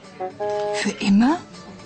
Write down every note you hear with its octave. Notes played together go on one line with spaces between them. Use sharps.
F#3
G#3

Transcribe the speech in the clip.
Für immer?